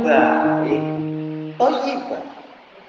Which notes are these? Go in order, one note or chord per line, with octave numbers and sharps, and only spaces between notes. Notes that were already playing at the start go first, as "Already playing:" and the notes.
Already playing: A#3
D#4
D#3
D#3
D#3